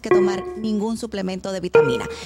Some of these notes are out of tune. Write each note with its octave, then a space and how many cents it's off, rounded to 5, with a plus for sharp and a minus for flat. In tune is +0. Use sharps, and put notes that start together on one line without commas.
F#4 -40
A#4 -20